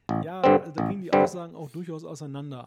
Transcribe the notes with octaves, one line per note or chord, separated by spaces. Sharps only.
A1
G2 D3 G3 C4
A1
G2 D3 G3 C4